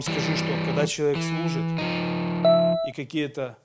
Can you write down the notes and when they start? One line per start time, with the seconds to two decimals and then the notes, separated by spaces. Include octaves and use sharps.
0.07 E3 G3
1.15 E3
1.78 F3 D#4
2.45 E5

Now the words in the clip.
скажу, что когда человек служит– и какие-то